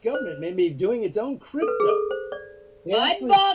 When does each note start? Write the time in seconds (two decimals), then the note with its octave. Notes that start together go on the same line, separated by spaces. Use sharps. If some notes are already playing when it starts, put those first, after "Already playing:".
0.14 C5
1.62 A4
1.68 B4
1.80 G#4
1.89 A4
2.11 C5
2.32 D5